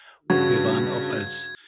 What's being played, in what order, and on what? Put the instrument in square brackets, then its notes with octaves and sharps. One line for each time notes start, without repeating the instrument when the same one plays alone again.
[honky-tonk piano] G2 C#3 [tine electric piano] F#4 [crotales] G#6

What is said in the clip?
Wir waren auch als